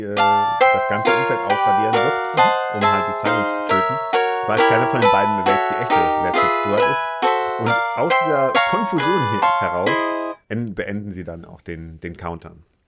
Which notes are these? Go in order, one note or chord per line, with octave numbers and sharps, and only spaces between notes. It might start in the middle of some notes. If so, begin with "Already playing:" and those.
D5 F5 A5
C5 E5 G5 C6
F4 A#4 C#5 F5
G4 B4 D5 G5
F#4 A#4 D5 F5
C5 D#5 F#5 A5
G#4 C5 E5 A5
D#4 G#4 C5 F5
A#4 C#5 E5
F#4 A#4 C#5
E4 G4 A#4 C#5
B4 E5 A5
F#4 A4 C#5 E5
D#4 G4 A#4
F4 G#4 B4 E5
B4 E5 G#5
F#4 A4 C5 E5
A#4 D5 F5
C5 E5 G5 C6
C#5 F5 A#5 C#6
G#4 B4 D5
C#5 F5 A5 C6
E4 G#4 C5 D#5